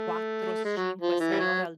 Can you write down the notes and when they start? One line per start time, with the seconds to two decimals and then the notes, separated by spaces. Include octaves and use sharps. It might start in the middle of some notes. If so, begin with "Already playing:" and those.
Already playing: A3
0.65 G#3
0.77 F#3
1.01 F3
1.20 E3
1.31 G3
1.40 F#3